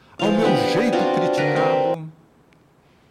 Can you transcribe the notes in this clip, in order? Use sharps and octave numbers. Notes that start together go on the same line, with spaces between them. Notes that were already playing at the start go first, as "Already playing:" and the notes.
E3 F3 F5
B3 D4 G4
G#5
C4 D4 F4 F#4
D3 A#4 B4
C4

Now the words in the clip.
ao meu jeito criticado.